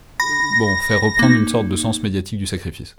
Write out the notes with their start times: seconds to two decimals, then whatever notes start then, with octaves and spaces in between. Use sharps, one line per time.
0.20 B5 A#6
1.19 A#3 D#4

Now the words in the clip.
bon, faire reprendre une sorte de sens médiatique du sacrifice.